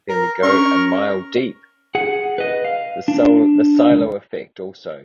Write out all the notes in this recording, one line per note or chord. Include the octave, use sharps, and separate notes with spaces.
A#4
C#4 A#4 C#6
G#4 F#5
B4 D#5
F5
D4
C#2